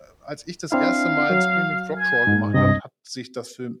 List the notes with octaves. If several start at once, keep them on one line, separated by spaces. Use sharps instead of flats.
C4 D4 E4 F5
F#3
G#5
G#2
C2 G2 C3 D#5